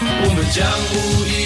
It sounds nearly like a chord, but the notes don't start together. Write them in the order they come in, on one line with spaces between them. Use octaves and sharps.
A#3 D#5 F#4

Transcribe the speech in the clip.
我们将无依